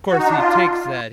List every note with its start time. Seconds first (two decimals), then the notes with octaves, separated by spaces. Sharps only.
0.09 F#4
0.18 D#4
0.28 D4
0.37 F4